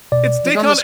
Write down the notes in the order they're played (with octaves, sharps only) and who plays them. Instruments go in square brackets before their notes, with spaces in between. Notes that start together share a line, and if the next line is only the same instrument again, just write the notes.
[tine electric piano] B2 D5